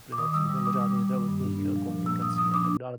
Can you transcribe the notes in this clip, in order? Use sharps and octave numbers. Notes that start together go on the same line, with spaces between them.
D6
D#3 D#6
G3 E6
G3 D#6
D#6
A#3 D6
G3 D6
A#3
D#3
G2
D4
A#2
F3
A#2
A#3 E6
F3 D#6
F3 D#6
D4 D6